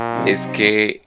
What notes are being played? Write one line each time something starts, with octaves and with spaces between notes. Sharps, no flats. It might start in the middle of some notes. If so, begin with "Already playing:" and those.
Already playing: A#2
C3 F#3 C4 D#4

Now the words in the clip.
es que